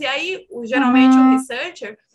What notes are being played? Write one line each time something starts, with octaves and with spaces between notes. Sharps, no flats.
C#4
B3
C4